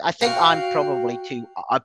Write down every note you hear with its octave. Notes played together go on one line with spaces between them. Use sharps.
F#4 F5 G5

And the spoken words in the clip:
I- think I'm probably too. I've